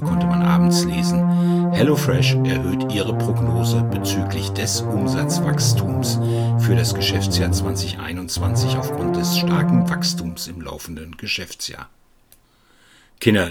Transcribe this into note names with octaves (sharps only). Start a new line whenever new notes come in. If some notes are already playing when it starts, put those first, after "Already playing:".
D3
F3
F3
F3
D3
D3
C3
C3
A#2
G2
A#2
C3
D3
F3
D3
A#2
G2
C3
A#2
G2
G2
F2
G2
F2
G2
A#2
C3
D3
F3
F3
D3
F3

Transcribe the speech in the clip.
konnte man abends lesen, HelloFresh erhöht ihre Prognose bezüglich des Umsatzwachstums für das Geschäftsjahr 2021 aufgrund des starken Wachstums im laufenden Geschäftsjahr. Kinder,